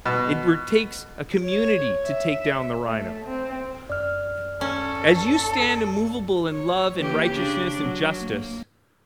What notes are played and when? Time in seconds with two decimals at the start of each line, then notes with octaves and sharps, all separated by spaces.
0.05 B2
1.44 C#5
2.06 E5
2.85 A3
3.25 C4
3.90 F#2 D5 F6
4.61 C#4 A4
6.52 C#5
6.96 E3 A#3 G4
7.30 C#3 D4
7.81 F#3
8.19 A#3